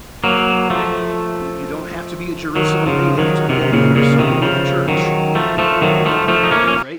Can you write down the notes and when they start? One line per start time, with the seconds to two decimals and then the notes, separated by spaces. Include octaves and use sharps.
0.24 F#3 A#3
0.70 F3 A3
2.55 D#3 F#3
2.86 C#3 F3
3.18 D#3 F#3
3.49 C3 D#3
3.62 C3
3.72 A#2 C#3
3.95 A#2 C#3
4.18 C3 D#3
4.42 C#3 F3
4.88 D#3 F#3
5.35 F3 A3
5.58 F3 A3
5.81 D#3 F#3
6.05 F3 A3
6.28 F3 A3
6.44 D#4
6.51 A#3 C#4
6.68 C#4